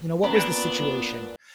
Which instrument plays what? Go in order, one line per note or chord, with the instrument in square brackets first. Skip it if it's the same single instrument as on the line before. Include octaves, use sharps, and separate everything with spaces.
[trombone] A#2 [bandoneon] B3 [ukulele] C#4 A#5 B5 [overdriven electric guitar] D4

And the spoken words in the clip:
You know, what was the situation